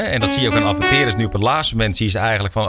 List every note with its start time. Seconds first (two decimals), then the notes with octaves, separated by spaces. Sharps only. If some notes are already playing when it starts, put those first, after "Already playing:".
0.21 C#4
0.51 D4
0.81 F#4